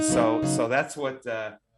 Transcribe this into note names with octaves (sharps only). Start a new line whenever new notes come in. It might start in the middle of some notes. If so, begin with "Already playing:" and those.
Already playing: D#4
C#3 F#3 B3
D#2
C#3 F#3 B3